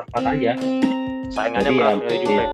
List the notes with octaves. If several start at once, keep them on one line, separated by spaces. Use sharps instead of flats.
C4
C4
A#5
G#5
G#4
F#3
D4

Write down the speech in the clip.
tempat aja. Saingannya Jadi ya, berat ya di Juve.